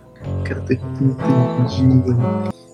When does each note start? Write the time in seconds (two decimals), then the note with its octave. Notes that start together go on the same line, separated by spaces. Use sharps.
0.21 F#1
0.80 C3
1.18 E3 A3
1.65 F#2
2.16 G#2 F#3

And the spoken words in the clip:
o cara tá mano.